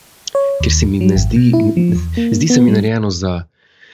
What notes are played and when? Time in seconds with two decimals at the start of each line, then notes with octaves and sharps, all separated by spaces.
0.35 C#5
0.60 D#2
1.01 F#3
1.16 G#1
1.36 B2
1.53 E4
1.77 F3
1.96 E2
2.17 A#3
2.50 B3
2.68 G3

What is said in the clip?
ker se mi ne zdi, zdi se mi narejeno za,